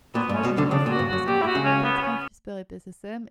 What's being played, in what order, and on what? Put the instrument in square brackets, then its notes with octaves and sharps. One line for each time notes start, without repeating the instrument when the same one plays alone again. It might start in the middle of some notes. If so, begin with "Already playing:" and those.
[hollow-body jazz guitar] A#2 [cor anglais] B3
[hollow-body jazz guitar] G2
[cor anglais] C#4
[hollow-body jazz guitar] B1 B2
D2 D3
[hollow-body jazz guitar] C#2 C#3 [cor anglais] D4
[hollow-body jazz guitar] A#2
[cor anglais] F#4
[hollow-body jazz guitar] G2
[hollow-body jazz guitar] F#2 [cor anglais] F#4
[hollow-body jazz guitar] A#2 [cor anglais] G4
[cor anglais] E4
F#4
[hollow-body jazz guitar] C#2 C#3
[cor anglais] C#4
B3
B3
C#4